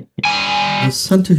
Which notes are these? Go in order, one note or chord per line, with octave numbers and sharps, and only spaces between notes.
G3 G#5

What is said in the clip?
Interessante